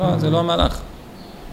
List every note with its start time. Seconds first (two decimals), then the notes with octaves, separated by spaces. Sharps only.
0.03 D#3
0.07 F3
0.12 A2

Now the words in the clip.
לא, זה לא המהלך.